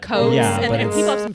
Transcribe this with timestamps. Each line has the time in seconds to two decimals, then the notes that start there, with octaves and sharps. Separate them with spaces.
0.13 C#3 G#3 A#3
0.80 G#3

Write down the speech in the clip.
coats, Yeah, and, and it's- people have some